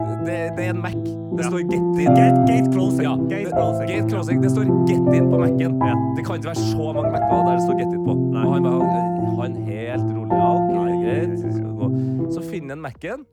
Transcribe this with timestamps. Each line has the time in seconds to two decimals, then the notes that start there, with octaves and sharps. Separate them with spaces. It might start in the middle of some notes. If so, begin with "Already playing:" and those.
Already playing: A2 E5 G#5
0.19 E3
0.57 A2
0.93 E3
1.31 F3
1.69 F3
2.06 C3 D5 F5
2.43 C3
2.81 E3
3.19 E3
3.52 F5
3.56 A2 C5 E5
3.94 A2
4.31 C3
4.68 F3
5.06 C3 D5
5.19 C5
5.31 B4 D5
5.44 C3
5.81 A2 G#5 B5
6.18 A2
6.56 A2
6.94 A2 D5
7.04 E5
7.14 F5
7.22 G#5
7.31 F3 F5 A5
7.69 F3
8.06 C3
8.43 F3
8.80 F3 F5 A5
9.18 A2
9.56 A2
9.93 A2
10.30 F3 F5 A5
10.69 F3
11.07 A2
11.44 A2
11.81 C3
12.19 E3